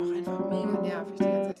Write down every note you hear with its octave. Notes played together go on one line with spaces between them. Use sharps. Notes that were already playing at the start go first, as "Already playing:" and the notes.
Already playing: F3
F#3
G3
F#3
G#3
G3
G3